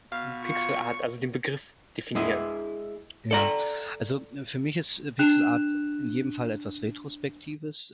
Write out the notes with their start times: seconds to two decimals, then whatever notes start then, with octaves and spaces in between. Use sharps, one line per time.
0.12 B2 F5
0.43 F4 C#6
2.15 G#3 E4 D#5 E5
3.31 A4 D5 A#5
5.19 D4 F#6 E7 F7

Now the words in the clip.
Pixel Art, also den Begriff definieren? Ja, also für mich ist Pixel Art in jedem Fall etwas Retrospektives.